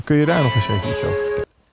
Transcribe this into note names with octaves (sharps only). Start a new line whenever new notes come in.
F2 A3 B5
G#3 C#5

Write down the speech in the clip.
Kun je daar nog eens even iets over vertellen?